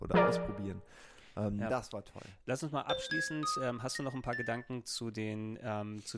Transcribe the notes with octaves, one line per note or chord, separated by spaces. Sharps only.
F3 G#4 A#4 D5
C5
G#6
D#6
A#6
A6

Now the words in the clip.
oder ausprobieren. Ähm, Ja. Das war toll. Lass uns mal abschließend, ähm, hast du noch ein paar Gedanken zu den, ähm, zu